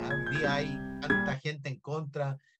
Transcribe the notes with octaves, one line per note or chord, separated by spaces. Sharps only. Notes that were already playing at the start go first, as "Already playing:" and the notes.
Already playing: A#2 F3 G#3
G#6
G6
G#6
C3 G3 G6
A#2 G3 G#6